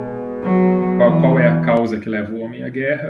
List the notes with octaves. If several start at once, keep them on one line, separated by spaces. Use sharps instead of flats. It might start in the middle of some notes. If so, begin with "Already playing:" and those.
Already playing: B2 G#3 B3
F#3
E3